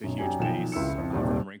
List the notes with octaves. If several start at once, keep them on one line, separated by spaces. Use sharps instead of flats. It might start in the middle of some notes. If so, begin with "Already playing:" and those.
B1 F#2
F#2 G4 D5 G#5
B1 D#3 F3 G5 G#5 E7
C#2 E4 E6 C#7
F2
D#1 G#1 D#2 C3 D5